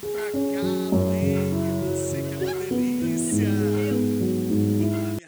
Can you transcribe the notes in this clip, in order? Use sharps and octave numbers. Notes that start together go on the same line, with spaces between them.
G#4
C#4
F#3
F#2
C#3
E4
F#3
C#3
F#4
B3
E3
G#2
G#4
B3
F#3
G#2
E4